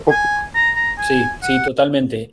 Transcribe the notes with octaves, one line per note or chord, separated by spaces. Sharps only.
G#5
A#5
A#5
G#5
F#5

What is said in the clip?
poco. Sí, sí, totalmente.